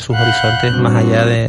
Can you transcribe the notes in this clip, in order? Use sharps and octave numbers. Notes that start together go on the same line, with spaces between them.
F5 F#5 B5 F#6 G6
G2 C4 F#4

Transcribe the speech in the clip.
sus horizontes más allá de,